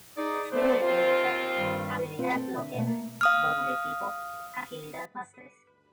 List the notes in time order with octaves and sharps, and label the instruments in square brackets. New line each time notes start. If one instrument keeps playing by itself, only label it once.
[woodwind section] D#4 G#4 D5
[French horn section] A3 D5 [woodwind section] C5
[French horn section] D#2 C4 F4
[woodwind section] G2 D#3 G3
[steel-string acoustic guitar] C4 F4 B4
C4 A4
D3 E5
B2 A3
A#3
[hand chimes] F5 D#6 F6